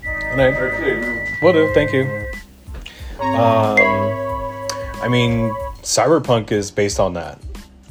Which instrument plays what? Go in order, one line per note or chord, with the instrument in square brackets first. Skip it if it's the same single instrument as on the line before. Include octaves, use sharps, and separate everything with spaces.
[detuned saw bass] G#1 [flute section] D#4 D5 [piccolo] B6
[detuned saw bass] G#2 [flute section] C5
[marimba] G#2 C4 [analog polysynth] C#5 A#5
[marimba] A#4 E5 [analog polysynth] C#5 B5 [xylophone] C7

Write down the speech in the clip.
Good night. Alright, today, amigo. Will do. Thank you. Um, I mean, Cyberpunk is based on that